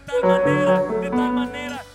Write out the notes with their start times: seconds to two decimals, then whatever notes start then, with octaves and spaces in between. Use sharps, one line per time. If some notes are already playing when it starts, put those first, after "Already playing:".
0.12 B4
0.23 F#3 C#5
0.45 D3
0.67 F#3
0.89 A3
1.12 B3